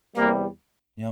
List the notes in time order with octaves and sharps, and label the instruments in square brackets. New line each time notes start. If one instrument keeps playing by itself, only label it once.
[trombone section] E2 C3 G3 A#3